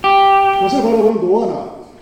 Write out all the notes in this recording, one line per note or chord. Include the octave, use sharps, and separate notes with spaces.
G4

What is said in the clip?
그것을 바라보는 노아나